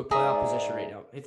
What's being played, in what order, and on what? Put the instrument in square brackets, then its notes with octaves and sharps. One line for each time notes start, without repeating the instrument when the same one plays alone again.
[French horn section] G#2 D5 [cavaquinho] G#4 E5 A#5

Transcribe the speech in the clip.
a playoff position right now. If